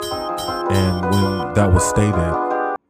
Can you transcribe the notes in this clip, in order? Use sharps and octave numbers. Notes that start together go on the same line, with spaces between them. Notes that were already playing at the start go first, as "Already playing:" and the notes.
Already playing: G#3 F4 G#4
C4 D#4
F3
C4 F4
G3 B4
D4 F4
B3 B4
D4 F4
B3
D4 F4
G#3 B4
B3 D4
G#3 F4
B3 D4
G#3 G4